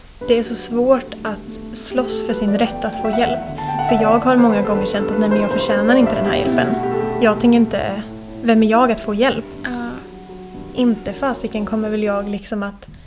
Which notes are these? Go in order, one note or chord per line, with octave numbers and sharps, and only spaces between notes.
G2 B4
F#3
G2
A3
G2
A3
A3
G4
A3
A4
F#3
B4
E2 D5
G5
A3
G5
F#3
E5
F#5
E2 E5
D3
A5
G5
A3 F#5
E5
E2 D5
E2
C5
E2 B4
A4
G2 B4
A4
G2
B4
E3
C5
G2 C5
C5
A3
D5
G2
E5
B2 G4
E4
A3
F#4
B2
G4
A4
A3 G4
B2
A3
A2
A2
A2
G3 E4
A2 E4
G3
G2
G2
F#3
F#3
F#3
G2
F#3
F#2
F#2
F#2
F#2
F#3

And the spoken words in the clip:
det är så svårt att slåss för sin rätt att få hjälp. För jag har många gånger känt att nej men jag förtjänar inte den här hjälpen. Mm. Jag tänker inte, vem är jag att få hjälp? Ja. Inte fasiken kommer väl jag liksom att